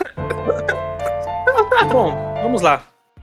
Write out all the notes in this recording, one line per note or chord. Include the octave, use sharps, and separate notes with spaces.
F2 D3 A3 C5
C5
D5
C5 E5
D5 F5
F5 A5
G5 B5
G2 D3 F3 A3 F5 A5
E5 G5
E5
D5 F5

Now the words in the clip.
Bom, vamos lá.